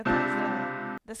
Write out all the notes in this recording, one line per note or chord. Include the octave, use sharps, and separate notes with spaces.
C#2 C3 C4 D4 F4 A5